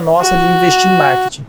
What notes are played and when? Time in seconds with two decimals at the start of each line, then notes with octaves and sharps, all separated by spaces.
0.21 F#4